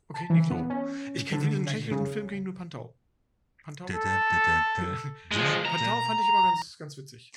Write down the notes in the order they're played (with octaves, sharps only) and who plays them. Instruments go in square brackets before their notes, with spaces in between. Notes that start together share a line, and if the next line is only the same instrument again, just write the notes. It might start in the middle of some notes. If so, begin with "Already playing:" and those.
[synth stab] A5
E3
B3
C#4
D3
C#3
[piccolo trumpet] A4
[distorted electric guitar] F3 G#3
A#5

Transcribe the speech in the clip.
Okay, nee, So. so. Ich kenne diesen gleiche tschechischen. Film kenne ich nur Pantau. Pantau? Da, da, da, Pantau fand ich immer ganz, ganz witzig.